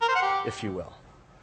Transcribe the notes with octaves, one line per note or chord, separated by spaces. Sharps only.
A#4
C5
F#5
G4